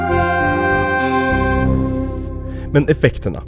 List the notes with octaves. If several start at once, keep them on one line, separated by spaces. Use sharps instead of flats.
C5 G5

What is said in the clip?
Men effekterna.